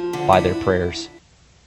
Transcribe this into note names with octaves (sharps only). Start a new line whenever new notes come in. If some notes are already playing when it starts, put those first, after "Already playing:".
Already playing: F3
D3
E4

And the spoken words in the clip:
by their prayers.